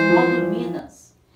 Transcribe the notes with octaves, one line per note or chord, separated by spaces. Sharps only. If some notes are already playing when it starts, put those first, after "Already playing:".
Already playing: E3 C5
F3